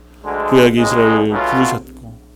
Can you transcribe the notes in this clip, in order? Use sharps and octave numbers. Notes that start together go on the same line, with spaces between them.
D2 D3 G#3
F2 C#3 G#3
B2 F#3 A3 C#4 F4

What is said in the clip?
구약의 이스라엘 부르셨고